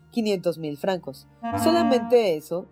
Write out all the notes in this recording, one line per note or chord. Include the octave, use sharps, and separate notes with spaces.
A#3
G2
A#3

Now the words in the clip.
Quinientos mil francos. Solamente eso.